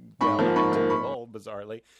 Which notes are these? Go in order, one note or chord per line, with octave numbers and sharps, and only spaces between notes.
G#2 B5 C#6
F3 A#3
G#2 B5 C#6
F3 A#3
B5 C#6